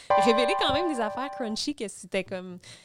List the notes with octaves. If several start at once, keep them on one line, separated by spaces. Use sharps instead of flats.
D5 G5 B5 C6